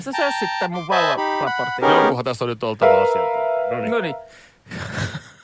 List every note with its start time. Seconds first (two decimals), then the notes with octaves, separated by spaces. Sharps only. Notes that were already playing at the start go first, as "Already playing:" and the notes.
0.13 G5 A5 A#5
0.74 C6 D6
0.91 C5 D#5 E5 G#5 A5 B5
1.17 D#4 G4 B5
1.46 F#5 B5
1.82 B3 C#4 D#4 G4 G#4 A#4
2.81 A#4 B4 E5 F5